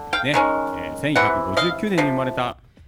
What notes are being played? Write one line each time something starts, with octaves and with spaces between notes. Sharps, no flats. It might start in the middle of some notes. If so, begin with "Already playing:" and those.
Already playing: D3
F5 G5
D#3 G#3 C#4
C3 E3 F#5
D#5 F5
C3 F3